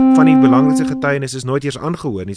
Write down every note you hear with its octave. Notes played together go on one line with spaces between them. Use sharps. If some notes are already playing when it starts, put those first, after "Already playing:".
Already playing: C4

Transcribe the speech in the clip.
van die belangrikste getuienis is nooit eers aangehoor nie.